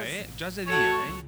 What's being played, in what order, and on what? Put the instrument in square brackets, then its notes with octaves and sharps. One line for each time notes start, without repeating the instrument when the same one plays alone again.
[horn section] A3 F#4 A4 C#5